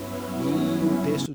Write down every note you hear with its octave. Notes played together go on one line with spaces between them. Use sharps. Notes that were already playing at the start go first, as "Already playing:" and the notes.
Already playing: G2 F#3 B3 C#4 E4
C#3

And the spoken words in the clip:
E o texto